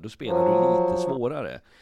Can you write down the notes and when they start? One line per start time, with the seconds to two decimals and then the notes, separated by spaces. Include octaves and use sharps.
0.25 F3 F#3